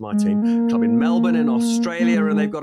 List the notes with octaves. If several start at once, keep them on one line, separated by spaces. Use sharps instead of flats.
G#3
A#3
A#3
G#3
G#3